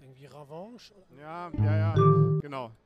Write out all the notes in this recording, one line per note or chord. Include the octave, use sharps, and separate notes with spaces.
G#2 D4
A2 D3 D#3 F3 G4 D6